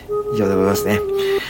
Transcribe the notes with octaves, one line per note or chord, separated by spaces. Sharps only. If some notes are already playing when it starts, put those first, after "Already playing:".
G#4
G#4
G4